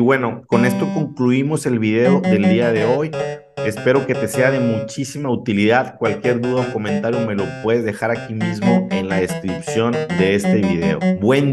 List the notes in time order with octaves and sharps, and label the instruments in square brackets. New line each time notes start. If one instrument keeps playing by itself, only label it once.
[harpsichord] G3
F#3
F#3
F#3
E3
E3
D#3
C#3
D3
C#3
C3
C3
C#3
C#3
D3
D3
C3
B2
C3
D3
C#3
C3
C3
F3
G3
F#3
G3
F3
E3
E3
D3
D#3
F3
E3
F#3
G3
G3
F#3